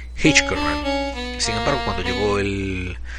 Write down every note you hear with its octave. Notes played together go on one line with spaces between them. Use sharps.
C#4
D4
C#4
B3
A#3
B3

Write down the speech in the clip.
Hitchcock sin embargo, cuando llegó el,